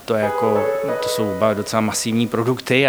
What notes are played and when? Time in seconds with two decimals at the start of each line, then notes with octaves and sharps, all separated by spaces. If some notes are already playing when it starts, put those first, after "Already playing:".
0.22 G#4 B4
0.55 A4 C#5
0.88 B4 D#5